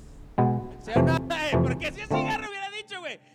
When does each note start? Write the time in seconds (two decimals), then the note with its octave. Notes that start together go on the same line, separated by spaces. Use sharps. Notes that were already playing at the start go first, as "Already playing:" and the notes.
0.38 B2 G#3 B3
0.96 F2 C3 E3 A3
1.53 F2 C3 E3 A3
2.11 D3 A3 C4 F4